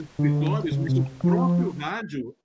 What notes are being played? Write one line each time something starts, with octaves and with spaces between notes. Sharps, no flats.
D3
C#3
C3
F3